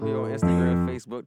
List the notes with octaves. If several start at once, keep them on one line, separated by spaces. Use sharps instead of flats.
A2
F2